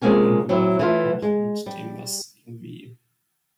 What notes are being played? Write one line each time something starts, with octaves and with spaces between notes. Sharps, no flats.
F2 C3 G#3 A#3 C#4 G#5
F#3 C4 E4
E3 A3 F4
G#3
G3